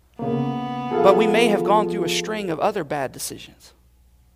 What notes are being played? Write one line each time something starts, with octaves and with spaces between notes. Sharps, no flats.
C#3 A#3 B3
F3 G#4 A4 F5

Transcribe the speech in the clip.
but we may have gone through a string of other bad decisions.